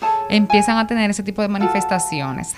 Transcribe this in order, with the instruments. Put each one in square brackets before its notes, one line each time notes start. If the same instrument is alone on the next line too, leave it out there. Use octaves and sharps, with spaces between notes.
[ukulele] G#4 A4 C#5 A5
G#5
F4 F#4 A4